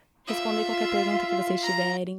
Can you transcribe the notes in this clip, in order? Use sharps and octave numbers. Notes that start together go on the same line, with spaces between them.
F4 E5
A#5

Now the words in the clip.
responder qualquer pergunta que vocês tiverem.